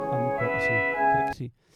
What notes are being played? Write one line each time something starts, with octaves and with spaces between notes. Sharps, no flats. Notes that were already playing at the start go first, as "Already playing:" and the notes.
Already playing: C#3 E3 G#3 B3 G#4 C#5
C#3 E3 B3 B4 E5
C#3 G#3 B3 E5 G#5